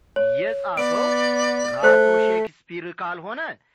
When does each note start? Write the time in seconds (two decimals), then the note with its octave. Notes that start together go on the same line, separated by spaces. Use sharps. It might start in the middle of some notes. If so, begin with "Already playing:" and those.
0.16 C#5
0.77 B3 D5 D7
1.83 A3 C5 F#6